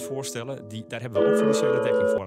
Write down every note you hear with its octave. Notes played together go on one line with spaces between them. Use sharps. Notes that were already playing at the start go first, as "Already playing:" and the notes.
Already playing: B3 E4 G#4 D5
A3 E4 G#4 B4 D5
A4 C#5
B4
A4 C#5
B4